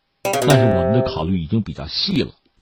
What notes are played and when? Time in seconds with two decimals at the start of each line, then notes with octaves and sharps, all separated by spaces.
0.25 G3
0.33 C#3
0.42 B2
0.50 C3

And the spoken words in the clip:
但是我们的考虑已经比较细了。